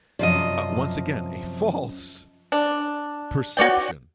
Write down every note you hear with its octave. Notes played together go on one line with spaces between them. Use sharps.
F#2 C3 F3 D5 D#5
D4
F#4 C#5 D5 G5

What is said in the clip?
uh, once again a false perception